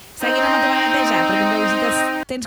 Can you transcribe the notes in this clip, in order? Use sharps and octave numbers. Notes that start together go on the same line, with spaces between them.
C4 D#4